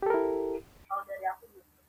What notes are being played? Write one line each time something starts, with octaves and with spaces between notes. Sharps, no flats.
E4 G4 A4 A#4